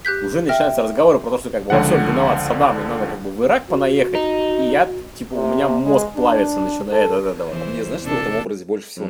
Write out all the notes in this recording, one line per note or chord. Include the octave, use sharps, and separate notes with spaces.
G4 F#6 G6 B6
E5 G5 F6 A#6
C#2 D3 F3 F#5
F#4
D#4
C3
G#3
D4
A4
E2 E3 C5
C3 D4 A4